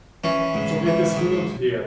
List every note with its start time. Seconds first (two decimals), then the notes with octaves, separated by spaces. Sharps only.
0.24 E3 C#4
0.54 G#2
0.86 E3
1.17 G#2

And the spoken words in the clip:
Und so geht es hin und her.